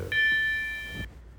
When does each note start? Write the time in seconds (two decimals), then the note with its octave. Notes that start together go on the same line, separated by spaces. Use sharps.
0.12 A6 D7 G7